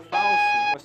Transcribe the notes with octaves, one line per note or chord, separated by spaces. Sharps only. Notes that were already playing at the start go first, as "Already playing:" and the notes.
G#5